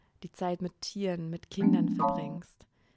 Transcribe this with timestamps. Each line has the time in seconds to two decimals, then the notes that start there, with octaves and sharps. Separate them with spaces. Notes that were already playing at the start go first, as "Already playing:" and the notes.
1.61 F3 G#3 A3 B3 C#4 D4
1.99 C#5 F5 A5 B5 C#6 D#6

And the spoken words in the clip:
die Zeit mit Tieren, mit Kindern verbringst,